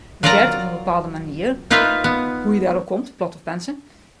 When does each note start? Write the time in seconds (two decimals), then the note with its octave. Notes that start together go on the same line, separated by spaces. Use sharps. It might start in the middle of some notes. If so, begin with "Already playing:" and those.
0.23 F#3 F4 A#4 D5 A5 A#5
1.70 A#3 D#4 F4 B4 E5 F5
2.04 B3